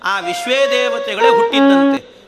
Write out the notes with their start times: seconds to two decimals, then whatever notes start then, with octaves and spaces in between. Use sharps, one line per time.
0.23 F5
0.55 C#5
1.20 A#4
1.54 C#4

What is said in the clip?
ಆ ವಿಶ್ವೇ ದೇವತೆಗಳೇ ಹುಟ್ಟಿದ್ದಂತೆ.